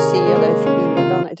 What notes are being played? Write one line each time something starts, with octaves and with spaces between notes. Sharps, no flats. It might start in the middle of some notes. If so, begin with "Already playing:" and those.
Already playing: C3 D#3 G#4 A#4 C#5
G#4
G#3
A#3
C#4
C3 D#3 F4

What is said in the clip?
ser jag det ur ett, annat,